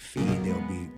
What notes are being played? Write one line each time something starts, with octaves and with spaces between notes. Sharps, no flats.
C#2 C#3 F#3 A#3
B1 B2
G#3 B3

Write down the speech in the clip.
feed. They'll be